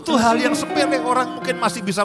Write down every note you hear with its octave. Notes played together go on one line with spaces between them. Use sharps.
C2 A#3
D#4
D4
C#4 D#4
F3
F#4
D#4 F4
C2
F3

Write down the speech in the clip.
untuk hal yang sepele orang mungkin masih bisa